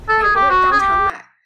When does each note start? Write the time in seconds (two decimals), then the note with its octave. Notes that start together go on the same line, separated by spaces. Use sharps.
0.09 A4
0.22 G#4
0.36 G4
0.50 F#4
0.72 G#4
0.80 G4